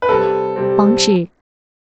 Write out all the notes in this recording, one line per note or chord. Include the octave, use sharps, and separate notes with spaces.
B4
C3 G3 C4 A4
C3 G3 C4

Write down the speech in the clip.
网址